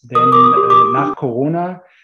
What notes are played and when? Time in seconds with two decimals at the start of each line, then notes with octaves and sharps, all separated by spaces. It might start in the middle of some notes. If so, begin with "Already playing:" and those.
0.15 A#4 D#6
0.32 D6
0.44 D#6
0.57 G4
0.70 D6
0.98 D4